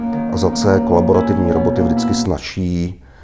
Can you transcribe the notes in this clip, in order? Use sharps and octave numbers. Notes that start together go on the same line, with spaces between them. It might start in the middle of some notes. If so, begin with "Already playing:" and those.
Already playing: F#2 A#3 D#4
D#3
D#4
A#3
F#2
D#3
E4 G#5
C#4
B2
A#3
E4